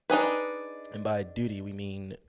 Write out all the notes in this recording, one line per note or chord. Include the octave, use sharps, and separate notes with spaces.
D4 D#4 G#4 B4